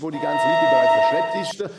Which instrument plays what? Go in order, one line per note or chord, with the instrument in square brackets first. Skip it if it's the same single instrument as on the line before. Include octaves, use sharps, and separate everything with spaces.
[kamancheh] E5 A#5